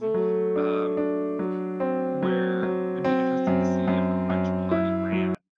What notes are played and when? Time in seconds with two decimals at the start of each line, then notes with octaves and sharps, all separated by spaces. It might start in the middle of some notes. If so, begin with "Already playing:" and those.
Already playing: A3
0.14 F#3
0.56 D4
0.97 D4
1.39 F#3
1.80 C4
2.23 F#3
2.63 F#3
3.04 C4
3.47 F#2
3.88 F#2
4.30 F#2
4.71 E4
5.12 F#3